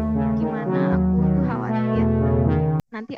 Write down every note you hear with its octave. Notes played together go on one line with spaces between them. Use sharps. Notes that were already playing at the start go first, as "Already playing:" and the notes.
Already playing: D#2 A3
C#3
D#3
F#3
D#2
D#3
B2
A3
E2
C#3
D#3